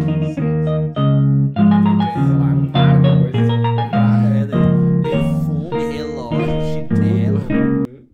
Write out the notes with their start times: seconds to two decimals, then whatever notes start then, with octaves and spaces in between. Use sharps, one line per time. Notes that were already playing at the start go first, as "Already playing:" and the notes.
Already playing: F2 D#3 A#3
0.08 D#4
0.22 D#4
0.37 D#2 D#3 A#3 C#4
0.67 D#5
0.96 C#2 C#3 G#3 D#5
1.56 G#2 F3 G#3 F5
1.71 G#5
1.86 A#5
2.00 G#5
2.15 D#2 C#3 F3
2.74 F2 C#3 F3 A#3 F5
3.04 C#5
3.34 A#2 G#4
3.38 A#3
3.49 A#4
3.64 A#5
3.78 G#5
3.93 A#2 F3 G#3 F5
4.53 C#2 C#3 F3 A#3 D#5
5.04 A#4
5.12 F2 D#3 A#3 C#5
5.71 D#2 D#3 A#3 A#4
6.31 D#2 D#3 A#3 D#4
6.39 F4
6.48 D#4
6.90 G#2 F3 A#3
7.50 C#2 C#3 A#3 D#4